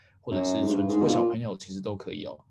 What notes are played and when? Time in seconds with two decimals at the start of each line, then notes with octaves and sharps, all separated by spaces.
0.31 F#2
0.62 G#2
0.70 G2
0.89 G#2
1.01 B2
1.07 A#2